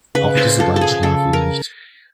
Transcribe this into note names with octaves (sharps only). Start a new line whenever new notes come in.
C#3 B4
C5
F3 A4
A4
G#4
C#3 A4
A#4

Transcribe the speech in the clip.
Auch diese beiden Schlaflieder nicht.